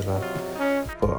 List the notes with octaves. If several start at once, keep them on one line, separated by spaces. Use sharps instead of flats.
C3 F#3
C#4